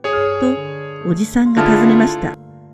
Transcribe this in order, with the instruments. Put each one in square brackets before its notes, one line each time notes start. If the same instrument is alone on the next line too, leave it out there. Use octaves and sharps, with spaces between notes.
[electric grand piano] G#4 C#5
D3 E4 F4 G#4 A5 F6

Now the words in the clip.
と、おじさんが尋ねました。